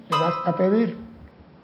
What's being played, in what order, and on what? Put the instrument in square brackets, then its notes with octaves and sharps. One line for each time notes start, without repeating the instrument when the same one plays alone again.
[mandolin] C5 B5 D#6 E6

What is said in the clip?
le vas a pedir?